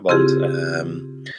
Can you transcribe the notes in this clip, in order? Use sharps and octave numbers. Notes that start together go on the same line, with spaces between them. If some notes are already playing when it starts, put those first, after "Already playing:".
C#3 C4 E4 F4 G4 G#4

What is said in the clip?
Want um,